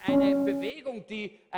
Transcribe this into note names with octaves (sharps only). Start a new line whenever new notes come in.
C#4